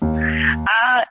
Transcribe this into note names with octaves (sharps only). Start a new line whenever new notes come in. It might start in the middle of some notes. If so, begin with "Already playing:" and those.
D#2